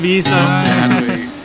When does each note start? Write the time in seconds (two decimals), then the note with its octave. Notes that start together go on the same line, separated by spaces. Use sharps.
0.25 C#3
0.65 B2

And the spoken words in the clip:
mil vistas, claro, güey.